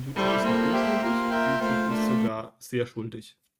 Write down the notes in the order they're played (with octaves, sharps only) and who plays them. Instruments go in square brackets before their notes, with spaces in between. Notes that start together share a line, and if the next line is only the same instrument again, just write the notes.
[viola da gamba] G3 [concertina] E4 A4 C5 E5
[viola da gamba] A#3 [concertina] C4 F4 A4 C5
[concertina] G4 C5 E5 G5
[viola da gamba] A#3 [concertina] F4 A#4 F5
[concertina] F4 A#4 E5 G5
[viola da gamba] A3 [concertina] F4 C5 F5
[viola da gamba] A3 [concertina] A#3 D4 F4